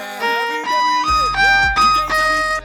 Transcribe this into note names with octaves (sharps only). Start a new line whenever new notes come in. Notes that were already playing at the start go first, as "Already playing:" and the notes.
A#4
B5
D#6
G5
D#6
D#5